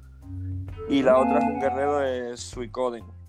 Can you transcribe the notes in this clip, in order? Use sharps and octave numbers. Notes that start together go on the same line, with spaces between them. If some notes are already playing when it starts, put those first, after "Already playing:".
F#2
A4
A#3 C4 B4 F5 G#5 A5
F#5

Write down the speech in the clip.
y la otra es un guerrero de Suicoden